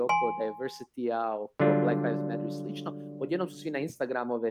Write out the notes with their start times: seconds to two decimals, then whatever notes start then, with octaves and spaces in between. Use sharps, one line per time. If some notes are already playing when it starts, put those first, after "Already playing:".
0.09 G#5 C6
1.60 D3 F#3 G3 D4 F4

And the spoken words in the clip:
oko diversity-a, oko Black Lives Matter i slično, odjednom su svi na Instagramove,